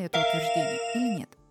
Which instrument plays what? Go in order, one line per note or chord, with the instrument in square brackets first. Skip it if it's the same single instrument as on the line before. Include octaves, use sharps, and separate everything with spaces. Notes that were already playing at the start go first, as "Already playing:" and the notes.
[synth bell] A#4 E5 F5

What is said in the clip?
это утверждение или нет–